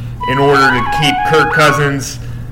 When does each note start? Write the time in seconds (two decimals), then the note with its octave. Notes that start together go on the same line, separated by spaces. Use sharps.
0.21 B5
0.53 F#5
0.61 G#5
0.70 B5
0.78 C#6
0.86 G#5
1.03 F#5
1.18 G#5
1.52 F#6
1.60 D#6
1.68 C#6